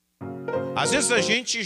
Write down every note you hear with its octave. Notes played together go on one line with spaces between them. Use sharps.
C#3 F#3 A#3
A#4
C#3 F#3 A#3 C5
C#3 F#3 A#3 A#4
D#3 F#3 A#3 C5